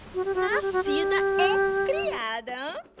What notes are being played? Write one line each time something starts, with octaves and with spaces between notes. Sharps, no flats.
F#4
G4
F#4
G#4
G4
F#4
G4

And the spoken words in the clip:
Nascida é criada.